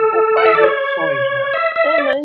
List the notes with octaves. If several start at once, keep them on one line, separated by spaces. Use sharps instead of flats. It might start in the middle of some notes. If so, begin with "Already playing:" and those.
Already playing: A4
F#5
E5
D5
C#5
E5
E5
D5